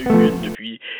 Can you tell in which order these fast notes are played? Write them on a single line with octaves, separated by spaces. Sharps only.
B3 A3 F3